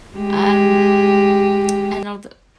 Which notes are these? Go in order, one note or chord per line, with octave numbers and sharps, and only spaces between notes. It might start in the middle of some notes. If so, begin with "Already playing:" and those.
G#3 G4